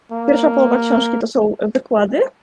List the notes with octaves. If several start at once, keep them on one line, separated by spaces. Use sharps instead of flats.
A#3